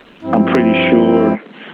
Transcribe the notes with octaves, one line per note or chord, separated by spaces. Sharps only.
G2 F3 C4 E4